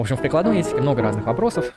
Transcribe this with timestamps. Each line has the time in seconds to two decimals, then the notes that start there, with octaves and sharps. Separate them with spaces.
0.17 A1 E4
0.44 A2 E3 G3 D#4
0.65 G#4
0.72 A1 A4
1.00 A2 E3 G3 A#4
1.27 B1 A#4
1.55 B2 F#3 B4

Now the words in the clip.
общем, в прикладной этике много разных вопросов.